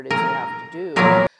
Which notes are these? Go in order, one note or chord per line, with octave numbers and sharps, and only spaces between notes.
A#4
A#2 F#3 B3 A#4